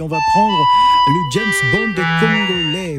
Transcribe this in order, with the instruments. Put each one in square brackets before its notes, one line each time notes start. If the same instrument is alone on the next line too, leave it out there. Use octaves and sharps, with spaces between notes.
[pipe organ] A5
B5
G4
E3
A#5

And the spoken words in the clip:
On va prendre le James Bond congolais.